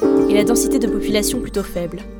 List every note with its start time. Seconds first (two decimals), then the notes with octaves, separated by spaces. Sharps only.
0.02 C#4 D#4 G4 A4